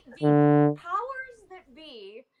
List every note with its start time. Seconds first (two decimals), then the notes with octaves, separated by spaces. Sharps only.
0.23 D3